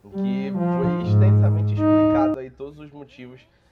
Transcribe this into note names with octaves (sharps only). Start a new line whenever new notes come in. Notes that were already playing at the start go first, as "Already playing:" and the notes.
G3
F3
G#2
D#4